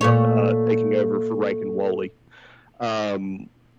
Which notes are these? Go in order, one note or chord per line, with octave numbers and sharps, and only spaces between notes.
A#2 A3 C#5